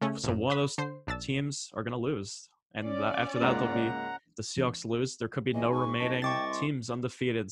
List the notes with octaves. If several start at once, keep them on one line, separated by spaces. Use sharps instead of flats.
C#3 A3 C#4
A1 F#2
B5 C6 D#6 F#6
D3 C5 C7
B1 D4 E6 A6
C#4 D5
C#2 G#2 A#3 F#5 A#5
E2 D#5 G#5
G#2 C#6
F#1 D#5 A5
C2 D#5 G5 C#6 D6 A6
C6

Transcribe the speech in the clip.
so one of those teams are gonna lose, and after that they'll be the Seahawks lose. There could be no remaining teams undefeated.